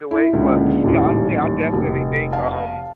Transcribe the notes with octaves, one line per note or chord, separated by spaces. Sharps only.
E4
C#2 A#2 D3
D#1 A1 D#2
F1
F5 A5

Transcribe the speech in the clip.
the weight, but you know, I think I definitely think um